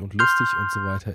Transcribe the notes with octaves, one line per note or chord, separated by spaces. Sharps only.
C6 F6 G6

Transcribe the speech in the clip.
und lustig und so weiter